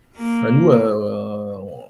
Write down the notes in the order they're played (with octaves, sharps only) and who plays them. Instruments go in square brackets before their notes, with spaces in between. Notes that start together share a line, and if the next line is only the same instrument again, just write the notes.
[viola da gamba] A#3